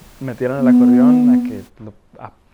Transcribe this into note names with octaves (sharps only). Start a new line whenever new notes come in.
B3